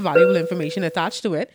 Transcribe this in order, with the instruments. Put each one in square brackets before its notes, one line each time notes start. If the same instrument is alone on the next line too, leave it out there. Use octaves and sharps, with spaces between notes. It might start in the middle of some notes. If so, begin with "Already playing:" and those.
[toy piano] B4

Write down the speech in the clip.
valuable information attached to it.